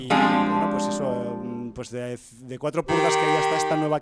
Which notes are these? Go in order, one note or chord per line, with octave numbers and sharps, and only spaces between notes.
F3 G3 G#3 C4 D4
D#3 G4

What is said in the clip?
y, bueno, pues eso, mm, pues de, de cuatro purgas que hay hasta esta nueva